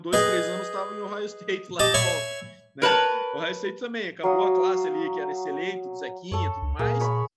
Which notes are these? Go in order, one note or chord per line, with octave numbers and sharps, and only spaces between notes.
G#4 B4 D#5 G5
G4 D#5 A5 D#6
C#5 E5 G#5 B5
A#4 B4 C#5 A5
F#3 F5 D#6
F#2 A4 C#5
C#2
A#2 A#3 G#4
C#5 B5 C#6